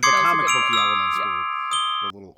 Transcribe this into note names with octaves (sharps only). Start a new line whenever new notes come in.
C6 D6 D#6 G#6 C7 C#7
E6 D7 F7
D#6 E6
D#6 G7